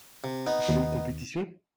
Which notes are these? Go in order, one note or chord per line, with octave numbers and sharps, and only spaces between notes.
C3
B3 D#4
D#2